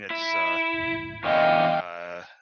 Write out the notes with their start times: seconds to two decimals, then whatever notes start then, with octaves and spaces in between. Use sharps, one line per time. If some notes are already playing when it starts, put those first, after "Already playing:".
0.10 E4
1.24 E2 D3 C#4 D#5 F5 G5